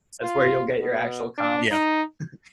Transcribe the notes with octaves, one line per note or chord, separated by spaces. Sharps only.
F4
B2
D4
D#4